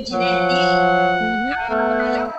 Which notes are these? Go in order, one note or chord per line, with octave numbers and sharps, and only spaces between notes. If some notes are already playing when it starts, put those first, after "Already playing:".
F3 F#3 F#5
A3 B3 F#5